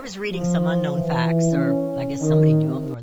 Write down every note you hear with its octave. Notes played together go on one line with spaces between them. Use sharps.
F3
E3
C#4
D#3
C3